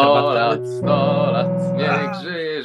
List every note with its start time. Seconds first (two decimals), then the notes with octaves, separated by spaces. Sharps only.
0.12 B2
0.82 B2 E3 F#3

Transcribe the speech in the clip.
herbatka. lat, 100 lat, niech żyje,